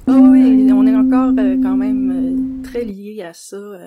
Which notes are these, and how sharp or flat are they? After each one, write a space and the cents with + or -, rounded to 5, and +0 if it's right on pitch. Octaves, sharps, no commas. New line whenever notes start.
C4 -5